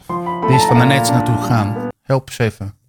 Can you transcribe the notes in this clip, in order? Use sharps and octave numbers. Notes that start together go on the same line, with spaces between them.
F3 C6
B5
A3 B5
A5
A#5
F#5
A#2 F5
D4
G3
B3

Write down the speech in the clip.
die is van de Nets naartoe gegaan. Help eens even.